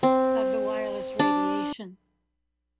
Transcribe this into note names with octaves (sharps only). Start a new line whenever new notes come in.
C4
D4